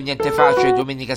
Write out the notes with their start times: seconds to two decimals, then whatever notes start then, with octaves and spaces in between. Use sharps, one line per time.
0.20 A4
0.38 B4
0.57 F#4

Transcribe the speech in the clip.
niente facile, domenica